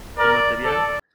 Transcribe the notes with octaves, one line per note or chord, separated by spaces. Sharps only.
A#4 D5
A4 D5